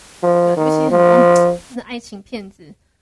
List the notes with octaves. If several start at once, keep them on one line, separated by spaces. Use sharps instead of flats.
F3
D#3
F3